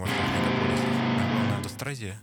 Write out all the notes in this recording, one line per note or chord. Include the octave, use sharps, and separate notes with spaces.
G#2 C3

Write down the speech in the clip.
во всех мегаполисах, на главной автостраде